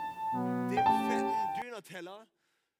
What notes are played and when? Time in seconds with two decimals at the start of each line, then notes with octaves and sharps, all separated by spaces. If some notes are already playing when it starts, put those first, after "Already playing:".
Already playing: A5
0.33 B2 F#3 B3
0.77 G5
0.86 A3 C#4 G4 A5